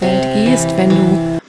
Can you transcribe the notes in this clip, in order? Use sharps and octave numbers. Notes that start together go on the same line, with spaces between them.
C3
E3
E3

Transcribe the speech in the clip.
Welt gehst, wenn du